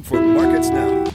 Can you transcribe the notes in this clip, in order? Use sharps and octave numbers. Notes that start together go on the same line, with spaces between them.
E4
F#4
G4